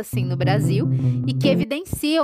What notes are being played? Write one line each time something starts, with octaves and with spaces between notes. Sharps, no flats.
B2
C3
B2 D3
C3 E3
C3
C3
B2
C3
F3 A3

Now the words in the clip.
assim no Brasil e que evidencia